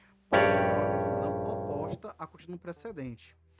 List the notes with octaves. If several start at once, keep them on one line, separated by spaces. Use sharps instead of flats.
A#1 G2 C#4 G4 C#5 D5